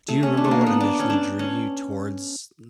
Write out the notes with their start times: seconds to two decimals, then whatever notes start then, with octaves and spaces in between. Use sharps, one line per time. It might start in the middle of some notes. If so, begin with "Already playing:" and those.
0.08 A3
0.23 C#4
0.37 D4
0.44 A3
0.51 A#3
0.67 B3
0.80 D4
1.00 C#4
1.10 D4
1.39 C#4